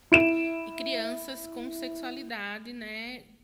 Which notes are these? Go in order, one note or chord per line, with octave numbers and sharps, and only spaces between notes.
E4 D7 E7